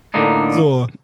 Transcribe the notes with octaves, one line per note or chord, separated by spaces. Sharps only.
A2 D3 A#3 D4 D#4